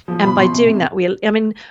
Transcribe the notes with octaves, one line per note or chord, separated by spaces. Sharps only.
F3
B2 B5
B2 C6
C3
C3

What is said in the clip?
and by doing that, we, I mean,